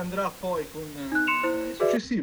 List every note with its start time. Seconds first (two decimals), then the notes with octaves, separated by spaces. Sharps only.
1.12 D#4 F#6
1.27 C6 C#7 E7 F7
1.43 E4 C5
1.80 F#4 G#4 B4 D5 E5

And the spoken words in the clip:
andrà poi con uh, i successivi,